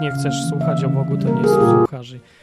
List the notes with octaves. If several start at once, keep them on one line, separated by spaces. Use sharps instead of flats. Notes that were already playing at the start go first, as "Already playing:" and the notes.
Already playing: F5
C#3
A#3
E3
C#3 E5
C#3
C#3
G3
A#3 A#4
G3 G#4
G4
A#2 F4